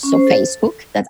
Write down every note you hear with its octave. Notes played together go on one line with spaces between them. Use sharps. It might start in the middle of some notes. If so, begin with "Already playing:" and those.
C#4
C5
A4